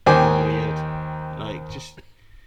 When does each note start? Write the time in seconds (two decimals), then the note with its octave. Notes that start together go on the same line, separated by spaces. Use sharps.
0.06 D#2 D#3 C5 G5 G#5 D6